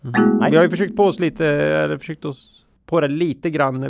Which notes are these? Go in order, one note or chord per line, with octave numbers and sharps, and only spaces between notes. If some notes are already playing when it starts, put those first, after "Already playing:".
G#3 A3 B3 E4 F#4 G#4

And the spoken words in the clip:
Nej. Vi har ju försökt på oss lite, eller försökt oss på det lite grann när